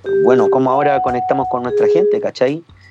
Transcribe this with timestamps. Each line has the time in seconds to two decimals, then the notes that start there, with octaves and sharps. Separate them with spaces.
0.06 G4
0.72 F#5
1.70 G#4